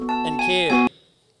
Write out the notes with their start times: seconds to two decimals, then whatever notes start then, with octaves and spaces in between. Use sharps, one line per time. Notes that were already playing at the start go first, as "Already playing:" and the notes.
Already playing: B3 F#4 A4
0.09 A5
0.39 G#5
0.70 B3 F#4 G#5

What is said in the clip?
and care.